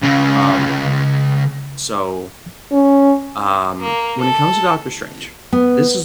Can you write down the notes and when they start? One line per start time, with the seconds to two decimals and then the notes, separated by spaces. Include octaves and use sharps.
0.03 C#2 C#3
2.72 C#4
3.80 A#3
4.20 A4
5.52 B3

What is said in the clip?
Um so um when it comes to doctor strange this is